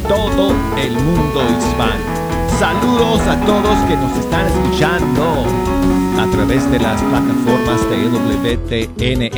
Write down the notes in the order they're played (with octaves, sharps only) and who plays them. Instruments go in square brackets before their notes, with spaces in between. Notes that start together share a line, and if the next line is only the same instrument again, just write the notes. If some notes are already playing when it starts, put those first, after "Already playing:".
[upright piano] A4
C#4
A2
A4
A3
A3
E2
A3
A3
E3
E3
A2
E2
E3
E2
E1
F#2
F#2
B3
E3
F#3
F#3
B2
E2
F#3
C#4
F#3
F#3
C#3
E2
E1
C#3
B2
A3
E4
B2
C#4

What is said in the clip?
todo el mundo hispano. Saludos a todos que nos están escuchando a través de las plataformas de EWTN,